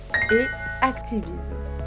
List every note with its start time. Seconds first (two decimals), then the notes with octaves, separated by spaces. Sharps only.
0.14 A#6
0.22 C7
0.29 F#6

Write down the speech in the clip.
et activisme.